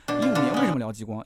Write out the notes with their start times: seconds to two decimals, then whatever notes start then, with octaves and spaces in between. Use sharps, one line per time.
0.08 B2 D4
0.22 F4
0.35 D3 D4
0.54 G#3 B3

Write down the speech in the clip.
一五年为什么聊极光？